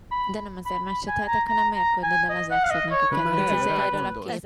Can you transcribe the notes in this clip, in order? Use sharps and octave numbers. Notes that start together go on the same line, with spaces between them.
B5
B5
B5
G#5
A#5
A#5
A#5
G#5
D#5
F#5
F5
D#5
C#5
B4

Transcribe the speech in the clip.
De nem azért megcseteltek, hanem miért küldöd el az exednek a kedvenc erre izéről a képet?